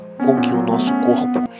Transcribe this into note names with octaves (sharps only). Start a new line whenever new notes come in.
B3 C#4
A#2
F#3
A3 B3
C#4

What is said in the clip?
com que o nosso corpo